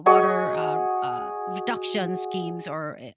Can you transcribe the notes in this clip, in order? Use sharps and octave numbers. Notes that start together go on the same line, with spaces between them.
F#4 G#4 D#5 C#6